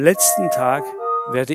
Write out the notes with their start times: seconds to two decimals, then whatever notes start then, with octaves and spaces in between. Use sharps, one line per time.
0.14 D#5 F5 C#6
0.74 G4 A5
0.98 A#4 F5 D#6